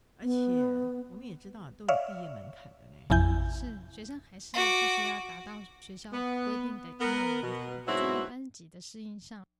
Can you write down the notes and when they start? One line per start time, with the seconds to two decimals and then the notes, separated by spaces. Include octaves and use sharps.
0.23 B3
1.88 C#5 D5 E5 F5
3.10 A1 F2 C3 E4 G#5 G6
4.54 F#4 D6
6.13 B3
7.00 B3 A#4
7.43 B2
7.87 G#2 B2 F#3 C4 E4 F#4